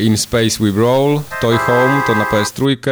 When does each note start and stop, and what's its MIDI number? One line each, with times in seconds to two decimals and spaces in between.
1.31 1.45 72
1.31 1.45 75
1.31 1.45 76
1.31 1.45 81
1.51 2.46 64
1.51 2.46 67
1.51 2.46 68
1.51 2.46 72
1.51 2.46 76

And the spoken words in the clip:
In Space We Roll, Toy Home, to na PS3